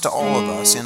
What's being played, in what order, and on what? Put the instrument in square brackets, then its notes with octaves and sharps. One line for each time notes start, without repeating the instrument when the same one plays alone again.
[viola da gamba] G#2 G#3 G#4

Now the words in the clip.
to all of us in